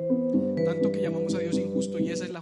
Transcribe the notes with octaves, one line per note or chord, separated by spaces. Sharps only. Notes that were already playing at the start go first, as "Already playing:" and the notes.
Already playing: E3 C5
B3
G2
E3 B4
G2
E3
G2
G2
G2
B1